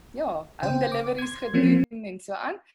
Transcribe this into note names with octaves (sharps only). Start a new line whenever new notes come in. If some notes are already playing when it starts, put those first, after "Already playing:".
C#3 C5 G5
D6
C6 G#6
F3 A#3 C4 C#4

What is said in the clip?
ja, home deliveries gedoen en so aan.